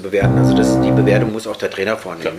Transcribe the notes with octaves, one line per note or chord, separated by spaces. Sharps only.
C2